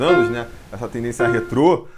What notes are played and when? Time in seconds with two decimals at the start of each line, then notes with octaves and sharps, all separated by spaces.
0.08 F4
1.20 F4